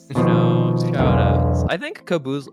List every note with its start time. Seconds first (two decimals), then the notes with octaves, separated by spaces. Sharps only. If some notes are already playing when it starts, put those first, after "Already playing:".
0.15 B2 D#3 F3
0.99 B1 E2 D3 A#3 F5